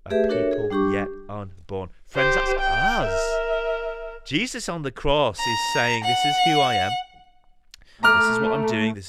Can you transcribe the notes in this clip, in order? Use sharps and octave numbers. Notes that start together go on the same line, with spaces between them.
A3 G4 G#4 B4 E5
D4 F#4 A4 A#4 C#5 E5
G#4
G3 D4 G4 C#6 D6
G4 C5
G5
A#4 E5
A#5
F#5
A3 A#5 D6 F6